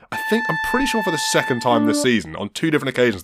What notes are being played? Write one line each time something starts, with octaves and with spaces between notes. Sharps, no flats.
A5
D4